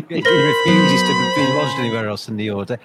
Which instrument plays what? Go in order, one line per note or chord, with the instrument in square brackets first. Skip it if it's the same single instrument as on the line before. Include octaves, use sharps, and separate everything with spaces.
[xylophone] A#4 A#6 [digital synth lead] C5 [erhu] B5
[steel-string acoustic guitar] F#3 B3 [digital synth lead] C5
[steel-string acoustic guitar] C#3 C#4 G#5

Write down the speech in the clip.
he refuses to be lodged anywhere else in the order.